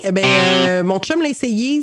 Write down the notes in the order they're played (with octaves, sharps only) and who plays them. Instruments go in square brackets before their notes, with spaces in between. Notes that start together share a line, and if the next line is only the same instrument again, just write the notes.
[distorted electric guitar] C3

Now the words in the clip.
Eh ben, euh, mon chum l'a essayé.